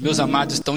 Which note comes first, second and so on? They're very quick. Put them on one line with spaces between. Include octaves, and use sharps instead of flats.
E3 A3 D#4 A#3 C#3